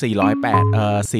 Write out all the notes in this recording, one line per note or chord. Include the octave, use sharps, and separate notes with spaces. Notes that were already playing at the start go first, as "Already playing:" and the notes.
C#4
G#2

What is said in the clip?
408 เอ่อ